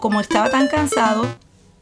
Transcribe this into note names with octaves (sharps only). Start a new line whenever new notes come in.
A6
E4
C5
D5
F#2
A4
A#3
A#2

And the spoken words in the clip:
como estaba tan cansado,